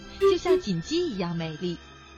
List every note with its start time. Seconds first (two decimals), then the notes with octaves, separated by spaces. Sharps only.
0.21 G4
0.47 F#4